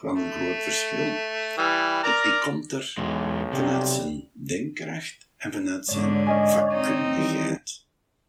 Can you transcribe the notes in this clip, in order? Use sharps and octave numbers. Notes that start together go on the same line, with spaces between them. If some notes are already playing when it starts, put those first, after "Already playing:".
A3
E3 G3
A#4 D5 A#5
B1 E2 G#3
C3 G3
G#2 D3 C#5 D5
C#4 D#5 G#5
C4 D#4
D#3 E3 G3